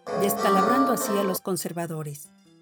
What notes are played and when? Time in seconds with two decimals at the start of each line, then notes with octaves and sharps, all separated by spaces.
0.07 C#2 A2 C#3
0.37 F#3 A3 C#4 D#4 G4
0.55 A2 C#3 A#3 C#4 D4
1.00 A3 C4 D#4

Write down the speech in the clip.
descalabrando así a los conservadores.